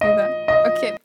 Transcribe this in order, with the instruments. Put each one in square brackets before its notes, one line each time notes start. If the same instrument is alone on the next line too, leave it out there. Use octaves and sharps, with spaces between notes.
[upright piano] D#5
D#5